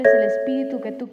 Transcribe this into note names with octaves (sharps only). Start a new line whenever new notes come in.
A4 C#5 E5 G#6 A#6